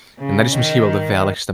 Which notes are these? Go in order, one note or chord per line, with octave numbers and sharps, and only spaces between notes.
C#3
D#3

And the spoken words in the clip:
En dat is misschien wel de veiligste